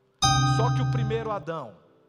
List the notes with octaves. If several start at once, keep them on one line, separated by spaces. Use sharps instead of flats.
D2 C3 D4 G5 D#6